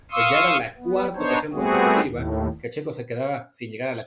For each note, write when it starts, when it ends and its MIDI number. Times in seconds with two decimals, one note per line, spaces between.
0.12 0.57 77
0.12 0.57 84
0.12 0.57 85
0.12 0.57 87
0.12 0.57 88
0.78 1.06 59
1.16 1.38 59
1.16 1.38 62
1.16 1.38 63
1.16 1.38 72
1.16 1.38 73
1.53 2.00 55
1.53 2.00 57
1.53 2.00 59
1.53 2.00 60
1.53 2.00 66
1.53 2.00 68
2.06 2.48 39
2.06 2.48 45